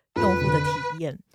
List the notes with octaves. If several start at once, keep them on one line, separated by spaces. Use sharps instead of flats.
F2 B4
D3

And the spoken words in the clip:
用户的体验，